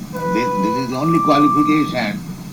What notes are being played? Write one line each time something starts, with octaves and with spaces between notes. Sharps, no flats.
B4
D6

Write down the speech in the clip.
this, this is the only qualification